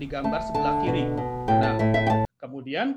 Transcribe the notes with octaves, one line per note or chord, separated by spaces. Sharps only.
A3 A5
D3 A5
B2
B2
A2 G5
A5
A2 E5
E5
G5
A2 A5